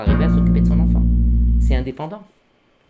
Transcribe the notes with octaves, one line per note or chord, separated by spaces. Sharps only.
A#1 A2 F3